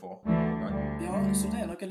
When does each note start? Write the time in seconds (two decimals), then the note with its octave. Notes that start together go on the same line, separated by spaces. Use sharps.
0.27 D2 D3 E3 A3
0.69 D2 D3 G3
1.11 D2 D3 G3